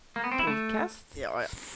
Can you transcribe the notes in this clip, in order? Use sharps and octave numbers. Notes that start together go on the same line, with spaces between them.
A#3
B3
C4
E4
A3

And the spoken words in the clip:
podcast. Ja, ja.